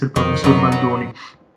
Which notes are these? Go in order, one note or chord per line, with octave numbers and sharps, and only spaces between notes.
F2 D#3
F#2 F#3 B3 D#4
F#3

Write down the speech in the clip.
il professor Baldoni.